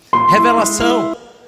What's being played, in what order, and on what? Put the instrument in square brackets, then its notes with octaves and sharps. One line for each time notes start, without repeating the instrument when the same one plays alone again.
[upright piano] A#2 [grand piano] C6
[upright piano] E4
G#3
E4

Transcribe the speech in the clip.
Revelação,